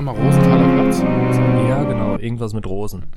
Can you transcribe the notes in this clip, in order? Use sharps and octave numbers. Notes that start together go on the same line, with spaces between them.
C#3 F3 G#3 C4 F4
B2 G3 C4 D#4
G3 A#3 D4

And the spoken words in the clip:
nochmal? Rosenthaler Platz? Kann das sein? Ja, genau. Irgendwas mit Rosen.